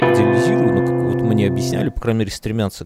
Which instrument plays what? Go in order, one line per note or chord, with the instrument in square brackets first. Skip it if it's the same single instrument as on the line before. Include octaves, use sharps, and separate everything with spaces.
[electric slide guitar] C3 F4 B4